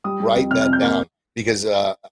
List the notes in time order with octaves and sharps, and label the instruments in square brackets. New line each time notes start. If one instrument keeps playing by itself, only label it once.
[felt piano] G3 D#6
G3
F2
C3 F6
F6
F2
G6
A#3 F6